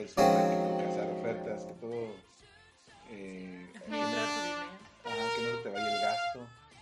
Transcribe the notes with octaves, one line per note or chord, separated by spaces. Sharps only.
D#3 F3 F#3 G#3 C4 C#4
D4
A#4
F5